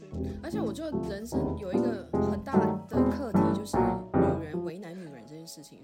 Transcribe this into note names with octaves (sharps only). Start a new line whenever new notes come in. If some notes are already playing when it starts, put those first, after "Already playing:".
E1 E2 C3
A2 E3 A3 C#4
D2 C3 F3 A3
F1 E2 C3 D#3
A#2 G3 B3 D4 F4
F1 F2 C3 F3 G#3
G2 D#3 F#3 A3
E2 B2 G#3 C4
G1 G2 E3 A3 C#4
B1 A#2 F#3
G1 F2 C#3 E3 G3
F3